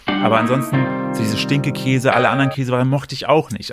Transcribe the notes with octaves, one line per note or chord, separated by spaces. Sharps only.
G3 D4 G4 F#5
A3 A#3 D#4 E4
C3 D#3 G3 C4 F4
A4 C#5 D#5 G5